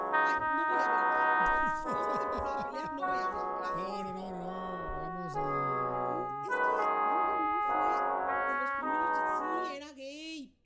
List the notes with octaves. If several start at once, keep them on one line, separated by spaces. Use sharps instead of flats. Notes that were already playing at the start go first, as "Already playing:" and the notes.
Already playing: C#2 C#3 F#3
D#4
D#4
C#2 B2 F#3
D#2 C#3 G#3 B3
C#4
D#4
C#2 B2 F#3 F#4
G#4
F#4
G#4
D#2 C#3 F#3
F#4
B1 B2 F#3 G#4
G#4
F#2 D#3 G#3 B4
G#4
G#1 F#2 C#3 F#3
C#4
B1 B2 G#3 D#4
F#4